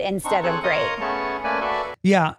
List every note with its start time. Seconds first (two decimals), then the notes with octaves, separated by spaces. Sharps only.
0.25 C4 D4 D#4 C#6
0.43 C4 G#4 A4 C#5 F#6
0.63 A#4 C#5 D#5 F5 C6 D#6
1.01 A3 B3 C#4 G#4 C#5 A5
1.44 A3 A#3 C#4 B4 D5 G#5
1.61 F#4 A4 B4 D5 E5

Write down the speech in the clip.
instead of great. Yeah.